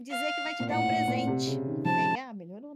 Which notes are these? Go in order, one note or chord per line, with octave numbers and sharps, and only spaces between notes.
F5
A#2
A2 F#5
A2
A#2
C3
C#3
D#3
F3 A5